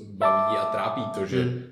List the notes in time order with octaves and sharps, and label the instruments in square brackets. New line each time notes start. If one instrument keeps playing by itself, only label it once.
[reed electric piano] E5 A5 D6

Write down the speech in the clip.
baví a trápí to, že mm.